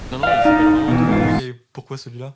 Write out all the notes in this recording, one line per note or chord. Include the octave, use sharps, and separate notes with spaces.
D5 F5
D#4
B2 E3
G#2 F4